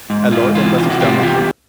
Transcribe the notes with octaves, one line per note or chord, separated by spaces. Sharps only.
G#2
G#2 F4
E3 F4
C3 F4
F#4
G3 F4 G4
E2 F4 G4